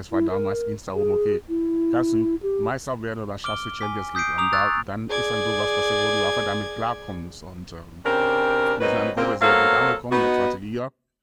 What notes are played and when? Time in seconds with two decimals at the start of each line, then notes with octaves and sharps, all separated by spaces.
0.12 E4
0.30 A#4
0.95 G#4
1.49 E4
2.43 G4
3.44 D6 F6 D7 G7
3.81 G#5 D6 B6
4.15 D#6 G6 B6 C7 D7
4.38 A#5 D6 D#6 F7
4.53 C#6 E6 F#6 A6
5.09 G#4 D5 G#6
8.05 C#3 C4 D4 G4 A#4
8.81 F#3 A#3 C4 D#4 B4
9.17 A#2 C#3 A#3 C4
9.41 F#3 A#3 B3 A4 C5 F5
10.12 B3 D#4 F#4